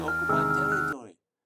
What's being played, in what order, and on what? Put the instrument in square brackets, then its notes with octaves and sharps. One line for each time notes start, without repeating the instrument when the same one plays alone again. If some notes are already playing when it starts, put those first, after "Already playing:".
Already playing: [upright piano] E2
[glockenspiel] F6
[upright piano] C3 D#3 G#3 [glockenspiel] E6
[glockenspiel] F6
F#6